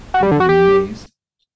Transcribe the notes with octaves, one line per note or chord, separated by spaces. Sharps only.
F#4
G3
D3
F#4
G4